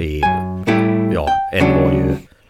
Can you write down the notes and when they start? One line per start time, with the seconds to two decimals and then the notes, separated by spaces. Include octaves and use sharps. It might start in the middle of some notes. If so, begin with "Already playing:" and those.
0.23 F#2 G#5
0.67 A2 G3 A3 E4 G4
1.27 G5
1.59 C#2 C#3 F#3 D4